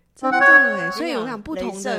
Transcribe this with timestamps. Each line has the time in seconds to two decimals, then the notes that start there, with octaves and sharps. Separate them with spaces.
0.23 C4
0.32 F#5
0.41 C#5